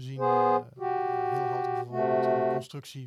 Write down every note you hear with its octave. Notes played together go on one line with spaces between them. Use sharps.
B3 G#4 C5
F#4 G4
C3 A3 F#4